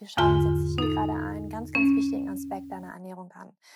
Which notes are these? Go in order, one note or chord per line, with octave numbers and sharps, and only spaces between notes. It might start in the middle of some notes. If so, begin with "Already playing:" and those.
E2 G#2 D3 F4 G#5 C6
D#4 A4
C#4